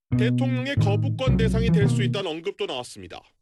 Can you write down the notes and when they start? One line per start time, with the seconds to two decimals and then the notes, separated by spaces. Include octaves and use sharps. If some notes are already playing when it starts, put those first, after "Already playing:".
0.12 B2
0.77 A2 D#3
1.27 B1 C3 F3 F#3
1.68 E3
1.81 B2 D#3 A#3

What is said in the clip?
대통령의 거부권 대상이 될 수 있다는 언급도 나왔습니다.